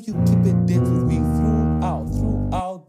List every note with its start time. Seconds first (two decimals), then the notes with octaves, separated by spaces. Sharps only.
0.11 F2 A#2
0.73 F2 B2
1.04 D#2
2.06 G1